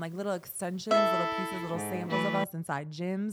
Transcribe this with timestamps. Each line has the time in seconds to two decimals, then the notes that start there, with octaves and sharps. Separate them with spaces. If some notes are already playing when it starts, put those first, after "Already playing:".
0.91 E4 A4 E5
1.73 G#2
2.09 E3 A3 B4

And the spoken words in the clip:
Like little extensions, little pieces, little samples of us inside gyms.